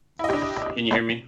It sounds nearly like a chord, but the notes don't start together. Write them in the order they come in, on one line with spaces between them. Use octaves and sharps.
E4 D#5 G4 D4